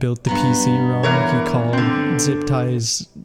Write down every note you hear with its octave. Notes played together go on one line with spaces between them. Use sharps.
G2 B3 A#5
E3 A#4 C#5
D3 C4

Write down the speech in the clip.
built the pc wrong he called zip ties